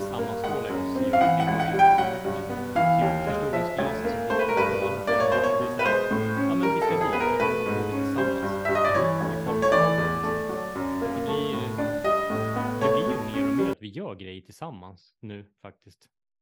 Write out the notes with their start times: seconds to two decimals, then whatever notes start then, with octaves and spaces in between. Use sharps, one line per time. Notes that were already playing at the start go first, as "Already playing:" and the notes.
Already playing: G2 G3
0.18 A#3
0.44 G#3 F#5
0.69 F#2
0.95 C4
1.13 F5
1.21 E3 F#5
1.40 F#5
1.47 C#2
1.60 F#5
1.73 G3
1.79 G5
1.98 F#3 F#5
2.25 G2
2.49 B3
2.75 E3 F5
3.01 D#2
3.27 G#3
3.53 F3 E5
3.79 D2
4.04 A#3
4.30 A3 C5
4.39 B4
4.49 A#4
4.56 G2 B4
4.81 G2
5.07 A#3 D5
5.20 C#5
5.32 B2 C5
5.44 C#5
5.59 B2
5.79 B4
5.85 G#3 C5
6.11 A2
6.36 C#4
6.62 G3 A#4
6.82 A4
6.89 F2
7.01 G#4
7.13 B3 B4
7.20 A#4
7.40 A3 B4
7.66 G#2
7.92 C#4
8.18 G3 C5
8.42 G2
8.65 G2 E5
8.75 D#5
8.85 D5
8.95 E3 C#5
9.21 D2
9.46 A3
9.62 C#5
9.71 E3 D5
9.98 E2
10.23 A3
10.49 F#3
10.75 F#2
11.01 A#3
11.27 A3
11.53 A2
11.78 D4
12.04 G3 D#5
12.30 A2
12.56 B3
12.81 A3 C#5
13.07 B2
13.34 C#4
13.58 G3